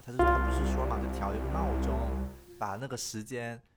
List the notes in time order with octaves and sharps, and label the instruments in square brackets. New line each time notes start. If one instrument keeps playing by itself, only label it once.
[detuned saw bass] C2 [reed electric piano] F4